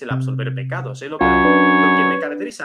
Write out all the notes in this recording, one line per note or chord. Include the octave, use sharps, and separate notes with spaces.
C3
C2 F#2 F4 C#5
D4 B4